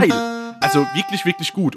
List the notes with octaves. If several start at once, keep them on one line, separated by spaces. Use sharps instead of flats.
A#3
G4